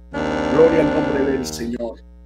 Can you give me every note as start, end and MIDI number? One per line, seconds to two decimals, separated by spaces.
0.14 1.74 39
0.14 1.40 60
0.14 1.27 62